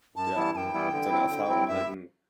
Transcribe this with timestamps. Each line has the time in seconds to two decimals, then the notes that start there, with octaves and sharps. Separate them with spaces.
0.16 F#2 A5
0.36 E3 G3 B3 E4
0.54 F#2 G5 A5
0.73 E3 G3 B3 E4
0.92 D3
1.10 F#3 C4 E4
1.29 D3
1.48 F#3 C4 E4
1.67 F#2 E5